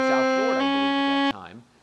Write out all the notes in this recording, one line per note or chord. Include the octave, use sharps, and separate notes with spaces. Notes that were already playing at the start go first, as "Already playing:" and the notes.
Already playing: C4
C#4